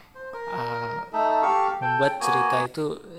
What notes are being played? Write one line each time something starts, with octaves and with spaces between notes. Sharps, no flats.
C5
A#4
A3 D#4 A4
G4 A4 F5 C#6
A4 G5
A#3 B3 F#4 G#5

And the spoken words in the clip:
eh, membuat cerita itu